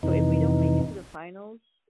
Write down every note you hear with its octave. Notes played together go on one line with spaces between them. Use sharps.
F2 C3 E3 D#4